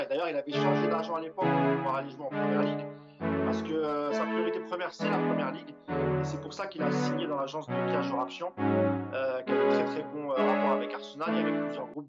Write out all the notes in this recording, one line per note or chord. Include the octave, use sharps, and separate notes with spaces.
D3 A3 D4 G#4 D5
C#3 E3 B3 E4 G#4
D3 G#3 D4
F#2 E3 A3
A3 E4 A4
E3 G#3 B3 D4
E2 D3 F#3
D3 F#3 B3
B2 F#3 C#4
G#2 F#3 C#4
B2 G#3 C#4 G#4 B4
G#3 D4 G#4 C#5 E5
E3 A3 D4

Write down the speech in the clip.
Et d'ailleurs, il avait changé d'argent à l'époque pour pouvoir aller jouer en première ligue, parce que euh, sa priorité première, c'est la première ligue. Et c'est pour ça qu'il a signé dans l'agence de Kia Jorapchian, euh, qui a des très très bons euh, rapports avec Arsenal et avec plusieurs groupes